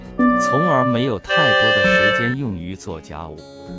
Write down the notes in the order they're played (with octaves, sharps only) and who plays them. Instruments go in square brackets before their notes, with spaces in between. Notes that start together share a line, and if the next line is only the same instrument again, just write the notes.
[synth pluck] B3 [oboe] D5
[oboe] G4 [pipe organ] C5 D5
[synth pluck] G#1 F#3 [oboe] A4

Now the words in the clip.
从而没有太多的时间用于做家务，